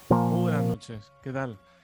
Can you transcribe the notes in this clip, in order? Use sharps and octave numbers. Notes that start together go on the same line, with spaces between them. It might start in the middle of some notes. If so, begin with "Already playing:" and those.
A#2 F3 A#3